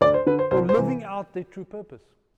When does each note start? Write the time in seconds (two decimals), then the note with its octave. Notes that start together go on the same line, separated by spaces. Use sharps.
0.01 D2 D5
0.14 C5
0.26 D3 B4
0.39 C5
0.51 C2 C5
0.69 C5
0.77 C3 E3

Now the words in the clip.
or living out their true purpose.